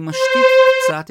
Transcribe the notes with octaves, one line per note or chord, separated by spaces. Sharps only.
C5